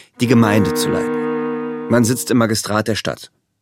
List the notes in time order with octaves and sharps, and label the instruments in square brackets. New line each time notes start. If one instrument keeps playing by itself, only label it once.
[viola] D#3 B3